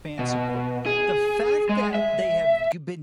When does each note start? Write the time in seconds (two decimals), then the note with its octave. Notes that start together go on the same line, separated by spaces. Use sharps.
0.19 B2
0.86 G#4
1.69 G#3
1.94 E5